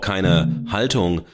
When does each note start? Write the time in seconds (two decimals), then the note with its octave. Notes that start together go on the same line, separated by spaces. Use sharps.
0.24 C#3 E3 A#3